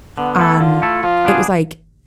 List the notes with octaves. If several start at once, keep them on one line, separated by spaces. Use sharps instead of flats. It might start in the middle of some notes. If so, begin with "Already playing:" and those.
D3 B3
A3 E4 A4
D3 F4
A3 E4 A4
F3 F4
B3 D4 G#4